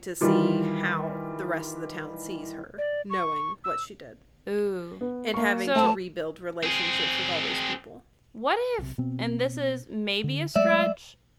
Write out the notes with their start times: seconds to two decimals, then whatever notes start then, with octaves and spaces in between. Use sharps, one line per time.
0.21 D#3 E3 G3 F4
2.78 D5
3.10 C#6
3.64 E6
5.01 B3
5.34 A#3 C#6
5.75 A3 A5
6.63 C4 G#4
8.78 B1 C3
8.98 B2 B3 C4
10.24 D3
10.56 F#3 G#3 A3 D5 E5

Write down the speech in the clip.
to see how the rest of the town sees her, knowing what she did. Ooh. And having So- to rebuild relationships with all those people. What if, and this is maybe a stretch,